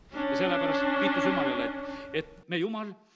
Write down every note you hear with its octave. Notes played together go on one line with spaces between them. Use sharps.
C#4 D4